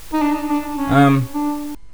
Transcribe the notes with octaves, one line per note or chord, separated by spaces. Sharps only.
D#4
D4
D4
C#4
D4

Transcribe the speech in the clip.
Um.